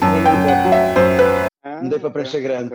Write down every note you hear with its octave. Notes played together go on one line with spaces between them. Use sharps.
F#2 A5
G5
F#2
F#5
F#3
E5
F#2 C5
B4